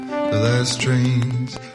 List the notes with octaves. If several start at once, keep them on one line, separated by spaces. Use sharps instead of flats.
D4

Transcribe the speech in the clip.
The last train's